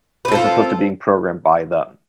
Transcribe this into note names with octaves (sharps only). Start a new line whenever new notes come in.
C4 F4 A4 B4